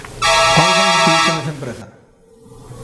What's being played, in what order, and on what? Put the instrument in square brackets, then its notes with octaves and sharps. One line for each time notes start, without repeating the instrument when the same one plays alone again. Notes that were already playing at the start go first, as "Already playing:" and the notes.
[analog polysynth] E5 G#5 A#5 C#6 D6 E6